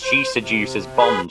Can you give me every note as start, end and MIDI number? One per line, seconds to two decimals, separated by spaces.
0.02 0.33 72
0.42 0.98 48
0.98 1.21 68
0.98 1.21 71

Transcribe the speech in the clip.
She seduces Bond.